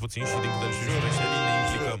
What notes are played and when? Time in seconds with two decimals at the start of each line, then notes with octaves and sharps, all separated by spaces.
0.22 E3 G3 C5
0.88 A#1 C3 D#3 C5
1.17 F#2 D#3 G4 F5